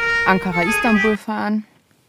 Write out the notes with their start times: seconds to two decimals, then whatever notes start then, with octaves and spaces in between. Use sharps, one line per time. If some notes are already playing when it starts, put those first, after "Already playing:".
Already playing: A#4
0.52 A4
0.67 G#4
0.80 G#4
0.94 G4